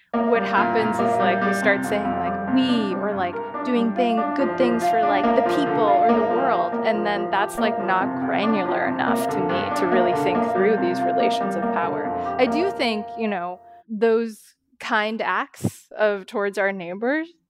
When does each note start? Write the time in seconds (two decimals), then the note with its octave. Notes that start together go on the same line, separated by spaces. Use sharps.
0.14 A#3
0.35 G3
0.57 A#2
0.78 A#2
0.99 A#3
1.20 G3
1.41 G3
1.62 C3
1.84 F2
2.05 F2
2.26 G3
2.47 C3
2.68 D4
2.90 G3
3.12 G2
3.33 A#4
3.54 D4
3.75 G3
3.96 F4
4.17 D4
4.39 F3
4.59 F3
4.81 F4
5.03 D4
5.23 A#3
5.45 F3
5.66 D3
5.87 F4
6.09 A#3
6.30 F3
6.51 G4
6.72 A#3
6.94 F3
7.16 F3
7.36 G4
7.58 A#3
7.79 F3
8.00 C3
8.21 C2
8.43 D4
8.64 F3
8.85 C3
9.07 A#3
9.28 D3
9.49 G2
9.71 D4
9.91 A#3
10.12 D3
10.35 A#3
10.55 G3
10.77 C3
10.98 F4
11.20 A#3
11.40 G3
11.62 A#3
11.82 D3
12.04 F2
12.25 G4
12.47 A#3